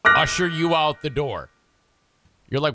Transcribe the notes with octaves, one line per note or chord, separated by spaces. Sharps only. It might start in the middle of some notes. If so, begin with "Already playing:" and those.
D6 F6 F#6 A#6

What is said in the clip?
usher you out the door. You're like,